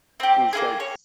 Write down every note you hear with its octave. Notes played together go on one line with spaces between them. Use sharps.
C4 G4
A#3 E4 G#4
C#5